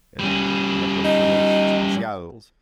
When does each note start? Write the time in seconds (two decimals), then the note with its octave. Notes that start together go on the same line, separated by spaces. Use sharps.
0.19 G3 C#4
1.05 D#4